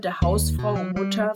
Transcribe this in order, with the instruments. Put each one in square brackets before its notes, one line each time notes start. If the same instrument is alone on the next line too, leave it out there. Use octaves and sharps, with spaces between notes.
[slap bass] D#2
B2
F#3
G3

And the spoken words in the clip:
der Hausfrau und Mutter